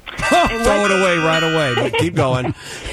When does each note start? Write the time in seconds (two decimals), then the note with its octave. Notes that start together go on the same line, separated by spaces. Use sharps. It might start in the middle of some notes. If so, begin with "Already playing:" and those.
0.22 D6 G6 B6 E7
0.84 D#6 F6 F#6 D7 D#7 F7
1.33 A#6 F#7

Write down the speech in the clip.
Throw it they- away right away. But keep going.